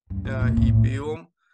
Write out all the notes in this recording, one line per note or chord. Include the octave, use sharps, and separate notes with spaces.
G2
A2
A#2
A2